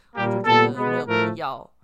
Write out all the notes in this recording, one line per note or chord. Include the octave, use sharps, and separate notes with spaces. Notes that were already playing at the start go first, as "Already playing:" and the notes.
A#2 G3 A#3 G4
A#2 G3 B3 A4
B2 G#3 B3
A2 F3 A3 A#4